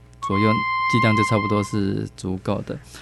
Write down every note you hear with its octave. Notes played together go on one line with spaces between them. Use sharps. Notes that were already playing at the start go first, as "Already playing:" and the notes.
C#6
C6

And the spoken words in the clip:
左右，剂量就差不多是足够的。